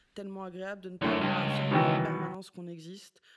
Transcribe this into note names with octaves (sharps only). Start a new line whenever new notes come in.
F#2 D3 A3 E4
C#2 G2
B2 D#3 E3